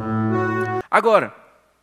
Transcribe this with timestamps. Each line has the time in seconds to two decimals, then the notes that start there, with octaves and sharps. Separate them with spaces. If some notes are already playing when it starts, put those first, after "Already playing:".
Already playing: A2
0.30 F#4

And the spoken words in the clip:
Agora,